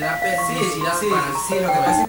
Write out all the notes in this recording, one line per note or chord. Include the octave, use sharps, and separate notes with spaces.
F5
F5
C#6
D6
C6
C#6
A#5
C#5
G5
D#4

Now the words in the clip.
da Sí, permisidad sí, para... sí, lo que pasa eso. es